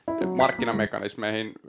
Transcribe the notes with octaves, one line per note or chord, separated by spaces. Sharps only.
E4
F#3
B6
A#3
G#2